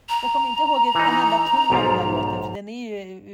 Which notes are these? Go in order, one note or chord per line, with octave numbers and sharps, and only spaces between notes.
A#5
E3 D#4
B1 G#2 F3